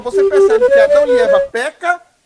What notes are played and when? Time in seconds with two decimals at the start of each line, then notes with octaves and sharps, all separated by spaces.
0.13 G4
0.32 G4
0.49 A4
0.60 B4
0.70 C#5
0.88 D5
1.07 B4
1.26 C#5